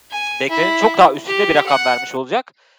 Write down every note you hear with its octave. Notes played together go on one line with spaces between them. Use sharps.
G#5
E4
G4
F#5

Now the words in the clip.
beklenenin çok daha üstünde bir rakam vermiş olacak